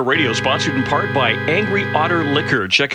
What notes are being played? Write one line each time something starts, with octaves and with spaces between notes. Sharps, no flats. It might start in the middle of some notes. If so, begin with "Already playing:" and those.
G#2 C3 G4 G#4 B4 G#5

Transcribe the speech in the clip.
Radio, sponsored in part by Angry Otter Liquor. Check